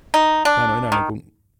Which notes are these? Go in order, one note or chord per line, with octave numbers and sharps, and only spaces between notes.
D#4
D4
D#3